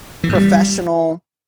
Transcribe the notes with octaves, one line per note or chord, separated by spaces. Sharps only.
E3
G#2
G3